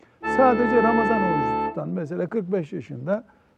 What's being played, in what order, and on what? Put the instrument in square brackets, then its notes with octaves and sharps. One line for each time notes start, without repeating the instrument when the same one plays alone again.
[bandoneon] D2 A4 A5 [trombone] E4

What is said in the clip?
Sadece Ramazan orucu tutan mesela 45 yaşında